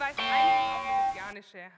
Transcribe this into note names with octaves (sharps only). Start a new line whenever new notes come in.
C#5 G5